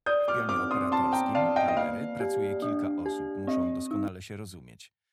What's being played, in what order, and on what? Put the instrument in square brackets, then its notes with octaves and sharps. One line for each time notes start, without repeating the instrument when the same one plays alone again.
[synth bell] D5 [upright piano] D#6 G6
[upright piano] D6 F6
[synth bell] C4 [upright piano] D6 F6
[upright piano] C6 D#6
[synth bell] C4 [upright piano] A5 C6
[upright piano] G5 A#5
[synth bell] D5 [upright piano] F5 A5
[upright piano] D#5 G5
D#5
[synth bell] A#3 [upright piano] F5
[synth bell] G4
D4
G4
[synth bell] C4 [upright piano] D#5
[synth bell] D#4